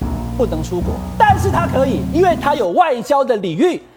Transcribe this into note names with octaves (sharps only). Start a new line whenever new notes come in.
A#1 A#3
B1 E2
F2 A#2 G3
D1 C3 F#3 A3
B3